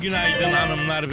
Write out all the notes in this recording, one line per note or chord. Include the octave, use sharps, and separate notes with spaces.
D4
D5
C5
F4
D5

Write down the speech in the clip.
günaydın hanımlar,